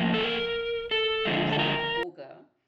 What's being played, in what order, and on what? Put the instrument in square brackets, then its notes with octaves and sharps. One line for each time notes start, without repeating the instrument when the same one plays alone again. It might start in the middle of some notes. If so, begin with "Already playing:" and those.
Already playing: [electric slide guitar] A2 F3 A#3
A4
A#4
A4
D3 F3 G#3
A4
A#4